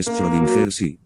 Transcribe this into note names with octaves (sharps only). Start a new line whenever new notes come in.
A#3
A#3
F#3